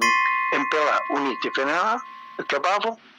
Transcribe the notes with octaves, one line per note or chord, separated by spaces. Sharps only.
C6 C#6 A6 B6 C7 D#7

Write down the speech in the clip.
MPLA, UNITA e PNA acabavam